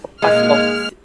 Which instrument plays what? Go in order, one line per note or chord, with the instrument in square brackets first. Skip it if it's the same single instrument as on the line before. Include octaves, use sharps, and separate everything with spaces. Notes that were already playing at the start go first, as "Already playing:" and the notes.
[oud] A#2 D#3 A#3 [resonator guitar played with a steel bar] G#3 [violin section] F6